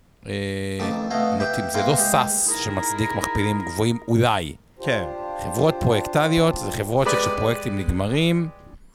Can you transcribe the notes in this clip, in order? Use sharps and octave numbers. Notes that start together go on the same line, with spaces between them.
A1 F2 D#3 A5 D6
A3 B3 E4 D#5 F5
G4 B4 E5 G5
A#3 C4 E4 A#4 B4 C6
G#3 G4
D#4 E4 G#4 A#4
D4 F4 G4 C5
G#3 G4 B4 D5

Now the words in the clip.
אה, נוטים. זה לא סאס שמצדיק מכפילים גבוהים, אולי. כן. חברות פרויקטליות זה חברות שכשפרויקטים נגמרים,